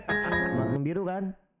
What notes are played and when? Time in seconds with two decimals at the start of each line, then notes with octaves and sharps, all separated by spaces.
0.09 G#3 G#6 A#6
0.25 F3
0.32 G#6 A#6
0.40 C#4
0.54 A2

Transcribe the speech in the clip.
Magnum biru kan